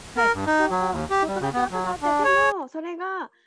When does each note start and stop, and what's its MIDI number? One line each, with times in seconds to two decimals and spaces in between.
0.17 0.32 70
0.35 0.44 43
0.47 0.66 63
0.71 0.91 54
0.91 1.05 39
1.10 1.23 67
1.28 1.38 55
1.41 1.49 49
1.53 1.64 59
1.71 1.91 54
2.02 2.23 62
2.24 2.49 73